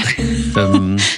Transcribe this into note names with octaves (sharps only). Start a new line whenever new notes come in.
C2 C#3 A3 A#3
D5 C#6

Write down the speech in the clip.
ähm,